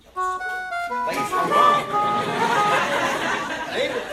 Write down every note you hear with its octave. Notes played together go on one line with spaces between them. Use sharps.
F#4
F#5
F5
B4
G#4
F#4
D5
G#4
A#3
G#4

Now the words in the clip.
yo, soda. Like it's haram. they,